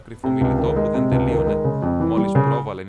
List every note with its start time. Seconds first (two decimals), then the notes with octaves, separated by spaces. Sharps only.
0.24 C3
0.41 C#2
0.59 D#3
0.76 G#3
0.94 C3
1.12 C#2
1.29 D#3
1.47 G#3
1.64 C#3
1.82 F2
2.00 E3
2.17 G3
2.35 C#3